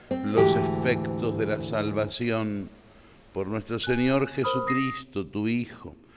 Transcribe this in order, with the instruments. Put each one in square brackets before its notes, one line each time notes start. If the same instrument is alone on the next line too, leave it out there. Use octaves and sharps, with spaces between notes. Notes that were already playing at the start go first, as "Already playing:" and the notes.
[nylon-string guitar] C4
D2 G#2 E3 F#4 G4
[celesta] G#5 F#6
A#4 C5 B5 D#6 F6
D#6 A#6 C7